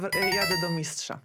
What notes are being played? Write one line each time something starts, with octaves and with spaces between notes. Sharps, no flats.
B5
F#5
A#5
E5
A#5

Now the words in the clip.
jadę do mistrza.